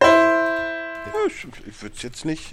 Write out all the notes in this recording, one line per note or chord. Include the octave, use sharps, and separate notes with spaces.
E4 C5